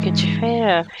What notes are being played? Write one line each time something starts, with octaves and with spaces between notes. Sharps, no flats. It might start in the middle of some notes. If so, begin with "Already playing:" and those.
Already playing: G#2 E3 G#3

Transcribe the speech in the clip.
que tu fais, euh,